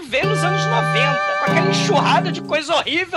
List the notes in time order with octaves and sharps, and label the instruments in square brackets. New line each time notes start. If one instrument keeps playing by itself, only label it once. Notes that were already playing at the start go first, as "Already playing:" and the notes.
[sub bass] D#3 [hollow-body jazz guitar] G4 [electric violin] D5 G5
[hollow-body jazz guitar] C#3 G3 [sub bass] E3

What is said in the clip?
veio nos anos 90, com aquela enxurrada de coisa horrível,